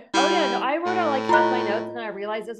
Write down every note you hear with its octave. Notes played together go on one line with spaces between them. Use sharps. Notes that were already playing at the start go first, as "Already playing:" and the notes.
G3 E4
A2
F4 D#5 A#5 B5 F#6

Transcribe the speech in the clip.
Oh yeah, no, I wrote out like half my notes and then I realized this